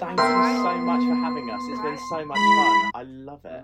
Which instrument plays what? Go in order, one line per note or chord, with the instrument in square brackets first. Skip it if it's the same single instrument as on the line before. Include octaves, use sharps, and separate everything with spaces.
[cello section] B3 [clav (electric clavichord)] A#4 E5 G5 [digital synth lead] C6
[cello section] G#3 E4 [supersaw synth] B5